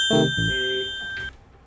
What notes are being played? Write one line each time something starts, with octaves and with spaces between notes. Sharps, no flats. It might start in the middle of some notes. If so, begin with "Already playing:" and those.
Already playing: G6 G7
C3 D#3 A3
A1